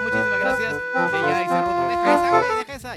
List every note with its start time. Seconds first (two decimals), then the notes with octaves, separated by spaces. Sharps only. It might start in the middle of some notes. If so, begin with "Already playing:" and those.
Already playing: B4
0.12 A2
0.40 G3 C4
0.67 D3
0.95 F3 C4
1.13 G4
1.22 D3 F4
1.50 F3 C4
1.77 C3
2.05 G3 B3 D4
2.32 C3 A4
2.41 B4
2.49 A4